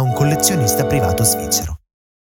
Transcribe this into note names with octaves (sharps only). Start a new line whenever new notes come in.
G2 A3 F#5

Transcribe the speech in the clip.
un collezionista privato svizzero.